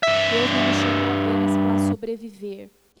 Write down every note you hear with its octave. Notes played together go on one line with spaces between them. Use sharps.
G2 E5